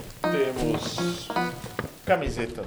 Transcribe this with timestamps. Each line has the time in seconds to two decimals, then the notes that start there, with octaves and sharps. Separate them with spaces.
0.24 F3 D#4
0.61 D#3
0.98 F3 C#4
1.30 A#3
1.35 F3 B3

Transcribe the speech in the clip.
Temos camiseta.